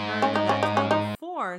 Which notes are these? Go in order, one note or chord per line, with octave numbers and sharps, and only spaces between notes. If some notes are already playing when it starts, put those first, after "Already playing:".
Already playing: G#2
C#4
D#4
C#4
D#4
C#4
D#4